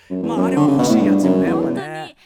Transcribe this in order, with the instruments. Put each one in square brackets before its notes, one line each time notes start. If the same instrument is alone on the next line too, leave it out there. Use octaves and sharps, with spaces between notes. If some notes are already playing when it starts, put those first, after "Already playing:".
[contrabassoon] F#2
E2
F#2
D3
C#3
B2
A2
G2
F#2
E2